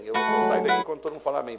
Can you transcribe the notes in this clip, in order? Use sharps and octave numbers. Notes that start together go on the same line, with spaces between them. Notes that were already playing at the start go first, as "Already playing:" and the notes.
A3 F#4 B4 F#5
G#3
F#3
F#3
E4 B4 F#5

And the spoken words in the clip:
Eu só saio daqui quando todo mundo fala amém.